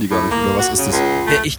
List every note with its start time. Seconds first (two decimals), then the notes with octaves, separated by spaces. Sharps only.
0.11 A2
0.31 A#3
0.59 F#4
0.78 C#3
0.92 C#2
1.27 A3